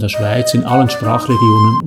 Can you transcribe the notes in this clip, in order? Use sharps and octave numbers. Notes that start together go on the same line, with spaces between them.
D#5
F#5
D5
D#4
C6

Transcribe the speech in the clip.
der Schweiz in allen Sprachregionen